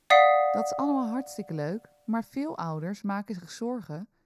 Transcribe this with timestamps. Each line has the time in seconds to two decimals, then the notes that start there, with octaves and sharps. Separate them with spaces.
0.10 D5 F5 F#5 D#6 B6 C7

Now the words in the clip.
Dat is allemaal hartstikke leuk, maar veel ouders maken zich zorgen